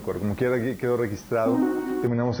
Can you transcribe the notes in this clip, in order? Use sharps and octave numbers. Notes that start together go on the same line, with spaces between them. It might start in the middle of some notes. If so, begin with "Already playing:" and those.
C4
D#4
F#4